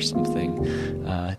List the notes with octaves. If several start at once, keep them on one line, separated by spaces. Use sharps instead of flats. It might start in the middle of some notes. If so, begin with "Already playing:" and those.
Already playing: D#2 D#3 G#3 B3
D#2 D#3 G#3 B3 F4
F1 D#2 D#3 G4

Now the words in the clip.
something, uh,